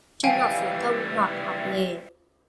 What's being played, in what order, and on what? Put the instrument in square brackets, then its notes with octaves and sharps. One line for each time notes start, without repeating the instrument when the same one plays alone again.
[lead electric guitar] E3 G3 [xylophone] F5 G5 G#5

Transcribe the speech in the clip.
trung học phổ thông hoặc học nghề.